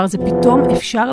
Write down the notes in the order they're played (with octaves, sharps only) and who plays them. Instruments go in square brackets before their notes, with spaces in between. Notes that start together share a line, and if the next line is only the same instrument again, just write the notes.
[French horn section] E2 C3 F3 B3